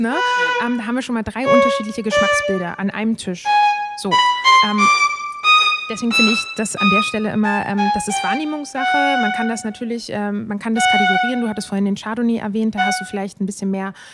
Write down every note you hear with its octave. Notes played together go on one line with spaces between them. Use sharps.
B4
C#5
D5
G#5
B5
C6
D6
D#6
E6
D#6
A5
G#5
G5
F#5
F#5
F#5